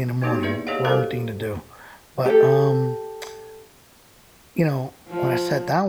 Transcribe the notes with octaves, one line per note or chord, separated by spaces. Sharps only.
A#3 B3 D#4 F#4 G4 C#5
A#3 E4 G#4 B4 D5 E5
G4 G#4 C#5 D#5 F5 F#5
F#4 G4 A4 A#4 C5 F5
G4 A4
F3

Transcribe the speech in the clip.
in the morning. Wrong thing to do. But um, you know, when I sat down